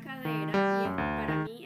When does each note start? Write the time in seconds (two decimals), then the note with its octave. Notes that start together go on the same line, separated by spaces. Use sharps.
0.25 D#3
0.54 G3
0.85 F#2
0.98 D2
1.28 D#3